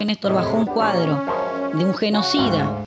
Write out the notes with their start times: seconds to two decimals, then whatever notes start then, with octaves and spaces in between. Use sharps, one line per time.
0.24 A2 C3 G#3
0.67 B3 D4 G4
0.80 A#1 A#3 C#4 C#5
1.27 F#2 F3 G#3 A#4 C5
2.13 C#3 F#4
2.37 G#1 D2 G#2 C4 F5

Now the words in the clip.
que Néstor bajó un cuadro de un genocida